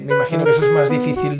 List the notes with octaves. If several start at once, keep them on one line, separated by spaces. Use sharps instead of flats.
B4
E3
A#4
G#4
B3
F#4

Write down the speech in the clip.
me imagino que eso es más difícil